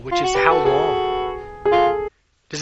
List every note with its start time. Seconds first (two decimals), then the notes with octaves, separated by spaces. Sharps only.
0.12 F4
0.23 F#4
0.35 G4 B4
0.50 F#4 A4
0.65 F#4 G#4
1.65 G#4
1.72 F4 A4